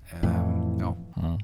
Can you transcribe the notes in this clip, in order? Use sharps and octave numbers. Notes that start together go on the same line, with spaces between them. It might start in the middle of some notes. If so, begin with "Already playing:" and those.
F2 A2 E3